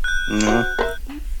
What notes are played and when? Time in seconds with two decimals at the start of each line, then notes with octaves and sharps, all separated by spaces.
0.04 F#6 G6
0.47 F#4 C5
0.79 A#4 B4 E5